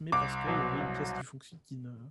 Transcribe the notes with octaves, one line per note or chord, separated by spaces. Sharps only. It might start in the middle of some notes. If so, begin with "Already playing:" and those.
C2 D6
B2 F#3
C2